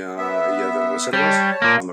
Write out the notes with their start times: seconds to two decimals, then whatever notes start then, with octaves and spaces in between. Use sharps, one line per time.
0.18 B3 E5
1.13 G3 C#5 A5
1.62 A#2 A#3